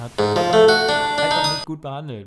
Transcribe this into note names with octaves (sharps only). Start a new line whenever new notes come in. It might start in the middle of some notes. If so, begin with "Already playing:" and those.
G#2
F3
A3
F#4
D4
D4
D#4
D#6